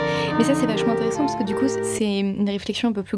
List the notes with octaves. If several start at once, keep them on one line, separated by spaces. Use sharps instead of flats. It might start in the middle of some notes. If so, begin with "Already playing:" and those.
Already playing: F2 D3 A#4 D5
D#4
G4 A#4
A2 F4 A4
G4 A#4